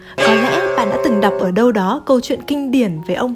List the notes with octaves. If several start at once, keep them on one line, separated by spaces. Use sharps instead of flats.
C3 G4 C#5